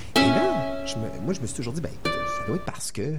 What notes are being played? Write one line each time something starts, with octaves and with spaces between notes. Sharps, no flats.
C#4 E5 G#5
D5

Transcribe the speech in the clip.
Et là, je me, moi, je me suis toujours dit, ben écoute, ça doit être parce que